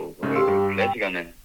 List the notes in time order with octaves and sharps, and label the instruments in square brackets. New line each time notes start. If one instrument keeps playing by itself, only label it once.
[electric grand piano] G#2 C#3 A3
[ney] G4 [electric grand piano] F5 C6 E6
[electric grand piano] G2
[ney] G5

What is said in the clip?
øh, klassikerne,